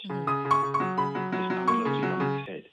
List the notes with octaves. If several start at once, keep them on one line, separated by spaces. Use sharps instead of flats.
C#3
C#3 D#6
C#3
C#6
C#3
C#6
F#3
C#3 B5
F#3
F#3
F#3
A#3 C#6
C#3
F#3
C#3